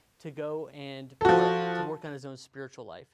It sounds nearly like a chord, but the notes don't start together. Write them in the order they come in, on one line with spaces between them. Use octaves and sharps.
A4 F#4 F3